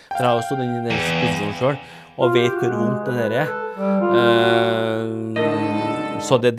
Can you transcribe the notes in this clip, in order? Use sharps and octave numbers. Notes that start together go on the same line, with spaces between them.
F5 G5
E2
F4
G4
F#4
G#3
B4
A4
G3
F4
F#4
G#2 D3 A4 A#4 D#5